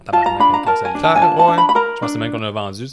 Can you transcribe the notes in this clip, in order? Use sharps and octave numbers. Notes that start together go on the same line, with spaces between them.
F4 A5
A#5
D4 B5
A#5
A#4 A5
G#5
D4
A5
G#5
F4 A5
A5
D4
B5
B5
A#4 A#5
D4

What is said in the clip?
tabarnak, puis elle casse la. Claire, ouais. Je pense que c'est même qu'on a vendu.